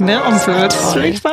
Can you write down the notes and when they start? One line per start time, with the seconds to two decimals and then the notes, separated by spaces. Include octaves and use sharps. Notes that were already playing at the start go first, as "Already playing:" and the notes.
Already playing: D#2 C#3 F3
0.16 C#5 F5
0.51 F#5
0.62 F5
0.73 D#5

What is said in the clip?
Ne? Und war plötzlich toll.